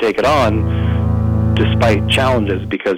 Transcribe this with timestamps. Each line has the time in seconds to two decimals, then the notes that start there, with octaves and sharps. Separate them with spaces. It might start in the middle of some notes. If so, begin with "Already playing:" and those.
0.24 E2 A2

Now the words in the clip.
take it on despite challenges because